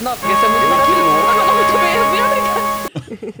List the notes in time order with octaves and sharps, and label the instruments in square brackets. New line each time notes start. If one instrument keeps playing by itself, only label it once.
[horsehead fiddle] G#3 C#5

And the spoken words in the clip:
Não, porque isso é muito Eu, hein, que maravilhoso. louca. Ah, meu nome também é Yasmin. Ah, Obrigada.